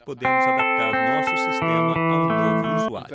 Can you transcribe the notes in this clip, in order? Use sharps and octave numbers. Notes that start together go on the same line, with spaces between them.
C4
A4
C4
A4
E3
E3
A3
A3